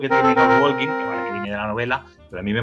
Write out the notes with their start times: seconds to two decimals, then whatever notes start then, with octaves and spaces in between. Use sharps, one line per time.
0.10 C4 A#4
0.23 A4
0.36 C4 A#4
0.49 A#4
0.62 C4
0.87 C4
1.13 F4